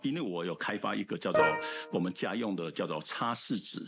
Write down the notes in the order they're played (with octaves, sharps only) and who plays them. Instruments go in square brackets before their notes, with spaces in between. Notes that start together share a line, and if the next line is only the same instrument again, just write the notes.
[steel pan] A#4 D#5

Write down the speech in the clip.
因为我有开发一个叫做我们家用的叫做擦拭纸。